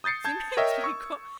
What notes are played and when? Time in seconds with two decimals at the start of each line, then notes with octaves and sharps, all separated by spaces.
0.04 D#6 G6 A6 C7 C#7
0.25 A5 G6 G#6
0.57 A#4 C#5 D#5 E5 G5
0.84 C#6 E6